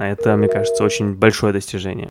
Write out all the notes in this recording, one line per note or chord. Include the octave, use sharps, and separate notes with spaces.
A#4
F#4
A#4
E5
A#4